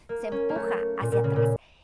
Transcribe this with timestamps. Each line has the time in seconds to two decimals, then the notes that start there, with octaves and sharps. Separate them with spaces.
0.09 A#3
0.32 C#4
0.50 A#3
0.55 A3
1.01 A#2
1.12 A#2
1.24 C#3
1.36 A#2